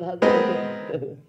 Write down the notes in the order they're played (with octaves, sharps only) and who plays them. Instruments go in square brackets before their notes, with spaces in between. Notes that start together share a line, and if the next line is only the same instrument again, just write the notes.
[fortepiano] G#3 B3 C4 A#4 D#5